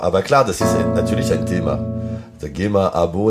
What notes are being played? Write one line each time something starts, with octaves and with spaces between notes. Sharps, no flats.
F2 A#2 A3 C#5 E5